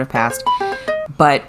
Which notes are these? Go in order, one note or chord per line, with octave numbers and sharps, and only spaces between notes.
C#5
C5
B5
G4
C5
D#5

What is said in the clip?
have passed. But